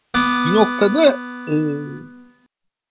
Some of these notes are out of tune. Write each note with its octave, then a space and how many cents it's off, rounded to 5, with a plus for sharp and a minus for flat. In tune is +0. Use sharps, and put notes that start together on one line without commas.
B3 +0 D6 +0